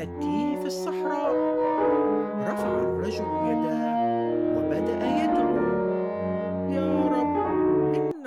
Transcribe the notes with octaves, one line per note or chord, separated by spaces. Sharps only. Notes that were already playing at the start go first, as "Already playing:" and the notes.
Already playing: F2
D4
F#3
F#3
D#4
D#4 B4 D#5
D#4 B4
D5
D3 G#4 B4
G#3
G#3
F2 F#4 A#4
F2
D#4
A#3
A#3
A#2
D#3
F2
G#3
A#3 D#4
D2 D4 F4
F#3 A#4 D5
G#3
F#2
F#2
D#3
D4
F2
G#4
D2 D#4 F#4
D3